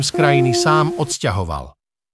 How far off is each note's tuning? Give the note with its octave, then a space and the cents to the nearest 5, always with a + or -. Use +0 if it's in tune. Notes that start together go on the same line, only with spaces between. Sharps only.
F4 +0